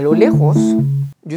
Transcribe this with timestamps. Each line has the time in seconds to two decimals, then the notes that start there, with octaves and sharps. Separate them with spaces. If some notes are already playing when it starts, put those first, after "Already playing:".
0.11 A3 E4
0.33 D3
0.56 A3 E4
0.79 C#3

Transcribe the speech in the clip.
lo lejos yo